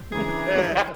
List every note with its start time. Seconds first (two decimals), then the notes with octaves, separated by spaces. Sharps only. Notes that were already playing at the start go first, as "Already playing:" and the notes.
0.12 C#3 E3 G#3 D4 G#4 A#5 G#6